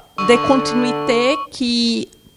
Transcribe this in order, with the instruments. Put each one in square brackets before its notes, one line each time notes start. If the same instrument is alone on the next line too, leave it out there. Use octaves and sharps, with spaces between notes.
[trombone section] D3 [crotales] C#6 E6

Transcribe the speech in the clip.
de continuité qui